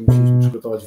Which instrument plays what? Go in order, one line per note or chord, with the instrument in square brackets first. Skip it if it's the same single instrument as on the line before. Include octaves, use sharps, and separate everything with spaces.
[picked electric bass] B2